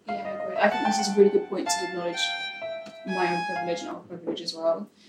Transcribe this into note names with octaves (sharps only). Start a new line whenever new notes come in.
F5
D#5
D#5
E5
F#5 A5
G5
F#5
F5 A5
G5
E5
G#5
F5